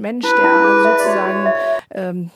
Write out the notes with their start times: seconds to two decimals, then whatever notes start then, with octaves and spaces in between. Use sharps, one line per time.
0.23 E4 B4
0.44 E4
0.64 G#4
0.85 E5
0.99 D5
1.05 F#4 C#5
1.26 F#4
1.46 E5